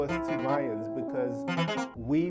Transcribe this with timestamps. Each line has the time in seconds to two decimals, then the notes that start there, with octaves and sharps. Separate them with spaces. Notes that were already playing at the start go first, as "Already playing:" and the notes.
0.09 F3 E4
0.28 C3
0.39 C3
0.49 C#3
1.08 C#4
1.47 F3 C4
1.57 E3
1.68 G#3
1.74 A#3 C4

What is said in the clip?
us to lions because we